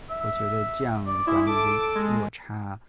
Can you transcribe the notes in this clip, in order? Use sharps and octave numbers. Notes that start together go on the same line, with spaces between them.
E5
D5
G#3 E4
A4 D6
G#3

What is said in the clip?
我觉得这样管理一个落差，